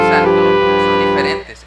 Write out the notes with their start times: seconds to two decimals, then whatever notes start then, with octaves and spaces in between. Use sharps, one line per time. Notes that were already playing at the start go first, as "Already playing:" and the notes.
Already playing: G2 F3 F4 A4
0.24 G4 B4
0.60 G2 F3